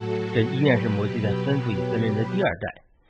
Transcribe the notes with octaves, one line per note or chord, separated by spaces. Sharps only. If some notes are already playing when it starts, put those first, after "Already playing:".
Already playing: A2 F#3 F#4 A4
B2 F#3 G4 B4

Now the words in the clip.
这依然是摩西在吩咐以色列人的第二代。